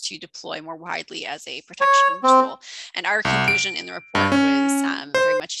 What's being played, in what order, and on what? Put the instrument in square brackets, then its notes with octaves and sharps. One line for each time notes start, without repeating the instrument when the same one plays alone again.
[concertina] C#5
C4
[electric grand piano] C2
D7
G2
C#4
C5